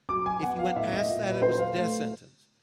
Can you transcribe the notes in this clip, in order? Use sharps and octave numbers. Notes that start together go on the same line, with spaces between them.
F#3 D6
G#5
B3 F#5
F5
A2 E5
D#5
A#2
B4
F#3 C5
F5
A3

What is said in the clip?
If you went past that, it was the death sentence.